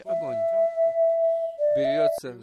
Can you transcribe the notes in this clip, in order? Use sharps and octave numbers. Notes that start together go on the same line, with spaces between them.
E5
D5
E5